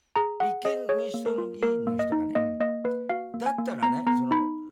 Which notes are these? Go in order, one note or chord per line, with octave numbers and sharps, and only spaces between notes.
G#4 A#5
G#4 F#5
G#4 D#5
G#4 C#5
A#3
A#4
F4
A#3 A#4
A#3
D#5
D#4
A#3 D#5
A#3 D#5
A#3 B4
F#4 F5
A#3
G#5
A#3
B3 A#5
B3 A#5
D#4 B5